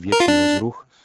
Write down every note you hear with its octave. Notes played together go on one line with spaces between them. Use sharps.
A#4
F4
D4